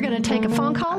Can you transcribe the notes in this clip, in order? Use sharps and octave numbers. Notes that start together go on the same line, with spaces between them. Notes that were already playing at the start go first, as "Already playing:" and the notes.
Already playing: C2 C3 F3 G3 A3
A#3
A3
D2 D3 F3 A#3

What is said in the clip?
going to take a phone call.